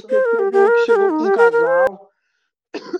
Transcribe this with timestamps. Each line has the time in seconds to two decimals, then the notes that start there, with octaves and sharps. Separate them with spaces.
0.10 C5
0.25 A#4
0.39 G4
0.53 G4
0.67 A#4
0.88 A#4
0.96 G4
1.10 D#4
1.24 G4
1.37 A#4
1.52 A#4
1.67 C5